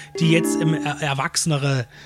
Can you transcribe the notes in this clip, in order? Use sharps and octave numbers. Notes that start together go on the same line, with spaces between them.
G4
A3
E4
G4
D4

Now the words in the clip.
die jetzt im er erwachsenere